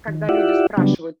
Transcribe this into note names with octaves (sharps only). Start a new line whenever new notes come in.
D#3
E4 F4 G4 D5 E5 F#5
C#3 F#3 G3 B3 D4